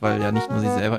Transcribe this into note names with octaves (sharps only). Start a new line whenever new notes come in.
F#4
G#4
F#4 A#4
C#4
B3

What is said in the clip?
weil ja nicht nur sie selber